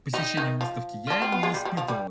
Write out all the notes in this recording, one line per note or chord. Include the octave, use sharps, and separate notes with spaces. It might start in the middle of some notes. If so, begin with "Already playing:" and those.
G3 D#4
D#3
F3
D4 F4
C4
B3
G#3
G3
G3
F3
G3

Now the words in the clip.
посещении выставки я не испытывал.